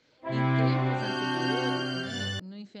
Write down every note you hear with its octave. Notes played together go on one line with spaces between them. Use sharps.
C3 G3 C4 E4
D4 F#4
C3 F6 G6
G2 F#6 A6